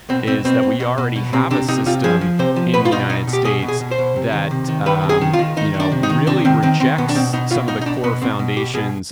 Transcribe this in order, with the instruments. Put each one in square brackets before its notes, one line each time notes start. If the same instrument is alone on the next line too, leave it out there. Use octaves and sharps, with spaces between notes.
[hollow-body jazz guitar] B2 C4
B2 C4
B2 C4
B2
B2
B2
B2
C3 C4
C3 D4
C3 D#4
C3 F4
F3 G#4
F3
C3 C5
F3
B2 B4
F4
B2 D#4
B2 D#4
B2
G4
B2 G#4
B2
G#4
B2
C5
B2
C3
D#3
C3
D#3
D#3 B4
C3
G#4
D#3
F4
D#3
D#3 D#4
D#3
D4
C3
D#4
D#3
C3 D4
D#3 C4
D#3 C4
D#3 C4
B2 B3
D4
B2 C4
B2 D#4
B2 F4
B2 D#4
D#4
B2 D4
B2 B3
B2 C4
B2
B2 G4
B2 G#4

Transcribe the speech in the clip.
is that we already have a system in the United States that um, you know really rejects some of the core foundations